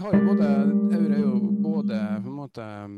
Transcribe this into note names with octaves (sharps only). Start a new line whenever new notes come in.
G3 G#3 G4 A#4 D5